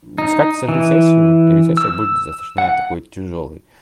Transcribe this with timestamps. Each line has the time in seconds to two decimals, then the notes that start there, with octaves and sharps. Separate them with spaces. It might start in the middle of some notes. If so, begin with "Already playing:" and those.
0.18 D#4
0.69 E3
1.77 E6
2.58 F#5